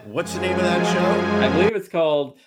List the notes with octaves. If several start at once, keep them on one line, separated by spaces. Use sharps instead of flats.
F#2 F3 G#3 G#5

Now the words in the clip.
What's the name of that show? I believe it's called.